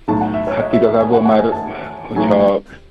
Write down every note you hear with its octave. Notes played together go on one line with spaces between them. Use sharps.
B1 A2 F#3 A5
F#5
E5
C#5
D#5
E5
E5
G#5
F#5
F#5
G#5
A5
A1 A2 F#3 G#5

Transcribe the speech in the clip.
Hát igazából már, hogyha